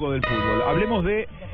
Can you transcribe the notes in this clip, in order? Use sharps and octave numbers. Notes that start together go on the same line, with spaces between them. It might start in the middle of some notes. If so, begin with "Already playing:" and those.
B4 D#5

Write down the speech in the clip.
poco del fútbol. Hablemos de